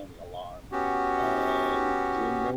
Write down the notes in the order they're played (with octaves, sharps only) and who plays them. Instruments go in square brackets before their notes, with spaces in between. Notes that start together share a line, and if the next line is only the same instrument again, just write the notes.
[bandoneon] B3 C#4 F#4 G4